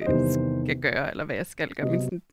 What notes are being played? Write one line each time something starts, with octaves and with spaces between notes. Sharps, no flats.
D#5
E2 C3 D#3 G3 B3 C5
C3 F#3 B3 D#5